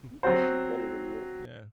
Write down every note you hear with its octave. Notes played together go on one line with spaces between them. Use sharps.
F#3 C4 F#4 C5